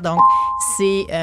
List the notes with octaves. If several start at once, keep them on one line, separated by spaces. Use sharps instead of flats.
G#5 A#5 C6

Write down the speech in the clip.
Donc, c'est